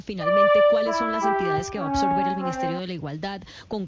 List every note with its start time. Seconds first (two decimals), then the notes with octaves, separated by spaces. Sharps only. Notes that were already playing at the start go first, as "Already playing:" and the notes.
0.20 D5
0.86 E4
1.22 G4
1.77 C#4
2.39 C4